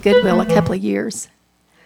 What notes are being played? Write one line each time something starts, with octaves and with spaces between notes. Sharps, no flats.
B4
A3
E3